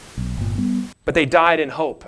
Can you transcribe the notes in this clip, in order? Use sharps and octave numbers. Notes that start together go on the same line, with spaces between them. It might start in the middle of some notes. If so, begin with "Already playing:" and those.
B1
G1 A#2
G3 B3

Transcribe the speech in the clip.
But they died in hope.